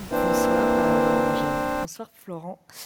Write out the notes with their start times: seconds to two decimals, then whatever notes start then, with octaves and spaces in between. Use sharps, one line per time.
0.12 E3 A#3 C4 D4 C5